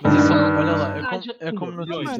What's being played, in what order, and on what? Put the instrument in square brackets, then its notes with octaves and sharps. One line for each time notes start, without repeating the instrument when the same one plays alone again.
[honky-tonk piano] G2 D#3 D4